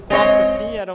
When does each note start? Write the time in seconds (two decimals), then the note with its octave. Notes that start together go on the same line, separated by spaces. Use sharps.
0.10 G#3 C4 C#5 D#5